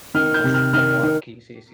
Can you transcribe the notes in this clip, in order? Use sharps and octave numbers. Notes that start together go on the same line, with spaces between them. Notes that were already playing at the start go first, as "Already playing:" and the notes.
D#3 F6
G6
C3
F6
D#3 F6
D#3